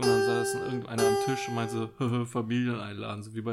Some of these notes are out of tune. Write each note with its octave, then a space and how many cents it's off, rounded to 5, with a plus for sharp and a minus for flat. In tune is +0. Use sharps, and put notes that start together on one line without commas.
G4 +5
G4 +25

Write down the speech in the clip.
Und dann saß dann irgendeiner am Tisch und meinte so, Familien einladen, so wie bei